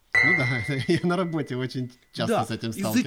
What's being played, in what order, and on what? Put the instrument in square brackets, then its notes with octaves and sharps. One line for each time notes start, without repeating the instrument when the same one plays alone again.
[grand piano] B6 C7